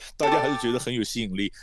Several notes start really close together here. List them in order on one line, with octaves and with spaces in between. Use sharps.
A4 G4 D5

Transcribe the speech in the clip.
大家还是觉得很有吸引力。